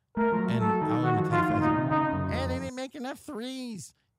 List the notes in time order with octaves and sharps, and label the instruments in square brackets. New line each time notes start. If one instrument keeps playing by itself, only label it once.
[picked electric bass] A3 [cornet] A#4
[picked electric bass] F3
F#3
A3
[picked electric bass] F#3 [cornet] A4
[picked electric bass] D#3
[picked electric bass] D#3 [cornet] F#4
[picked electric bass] F3
[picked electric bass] D#3 [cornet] F4
[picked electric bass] A2
[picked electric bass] A#2 [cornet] D#4
[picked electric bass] C3
[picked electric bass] C#3 [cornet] D#4
[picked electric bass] F#2
F2